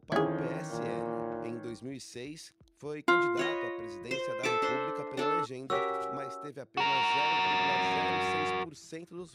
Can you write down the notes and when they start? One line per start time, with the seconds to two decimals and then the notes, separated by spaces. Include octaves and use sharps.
0.12 F2 D#3 E3 C#4 E4 G#4
0.72 A#2
3.08 F4
3.37 B4 C#5 D#5
4.11 C5
4.43 A4 E5 D6
4.62 D4 C5
5.17 D4 A4
5.70 C#4 F#4 G4 A#4 E5 E6
6.77 F#4 A#4